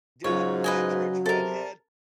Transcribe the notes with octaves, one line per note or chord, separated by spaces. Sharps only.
G#2 C#3 F#3 F4 F#4 C#5
B4 D#5 G#5
C3 A4 A#4